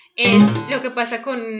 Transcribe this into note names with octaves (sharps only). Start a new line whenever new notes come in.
G3
G#3
C#3
A#2
D3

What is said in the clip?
es lo que pasa con